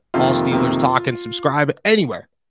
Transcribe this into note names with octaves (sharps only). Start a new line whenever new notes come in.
F2 C3 D#3 A#3 F4
F2 C3 D#3 A#3